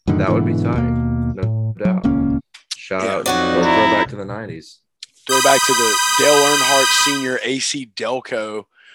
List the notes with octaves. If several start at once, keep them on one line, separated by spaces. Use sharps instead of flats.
F#2 A2 D3 D#3
G#2 B2 D3 E3
D#2 B2 A#3
A2
F#3
D#1 C#2 A#3 C#4
F2 F#3 D#4 F#4 D5
E4 A#5
B5 D#6 G6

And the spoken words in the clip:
That would be tight. No doubt. Shout Yeah. out or throwback to the 90s. Throwback to the Dale Earnhardt Senior AC Delco.